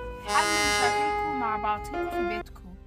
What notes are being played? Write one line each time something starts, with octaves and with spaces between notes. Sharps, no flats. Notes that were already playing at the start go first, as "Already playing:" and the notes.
Already playing: B4
G#3
G#4
F4
F4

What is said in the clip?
حلوا مشاكلكم مع بعضيكم في بيتكم.